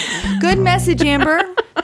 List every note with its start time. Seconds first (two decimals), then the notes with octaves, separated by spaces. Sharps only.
0.24 G3
0.51 B1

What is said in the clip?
good message, Amber.